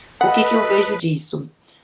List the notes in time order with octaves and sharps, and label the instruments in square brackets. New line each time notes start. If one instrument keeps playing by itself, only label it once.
[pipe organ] A4 D#5 B5 [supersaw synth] B4 [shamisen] F#5